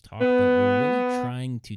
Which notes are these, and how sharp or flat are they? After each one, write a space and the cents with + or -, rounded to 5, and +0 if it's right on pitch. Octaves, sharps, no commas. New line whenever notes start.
B3 +15